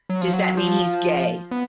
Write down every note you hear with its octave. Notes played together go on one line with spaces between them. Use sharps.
F#3
F3
F#3
F3
B3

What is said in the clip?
does that mean he's gay?